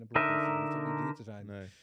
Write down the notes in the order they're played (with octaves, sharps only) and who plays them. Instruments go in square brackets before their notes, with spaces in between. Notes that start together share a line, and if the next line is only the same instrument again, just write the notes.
[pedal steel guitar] D3 D#4 A#4 E5